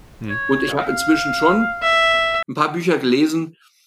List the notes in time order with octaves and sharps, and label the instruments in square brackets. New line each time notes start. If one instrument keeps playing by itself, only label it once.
[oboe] C#5
F5
[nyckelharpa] E5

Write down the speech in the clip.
Mhm. Und ich ja. habe inzwischen schon ein paar Bücher gelesen,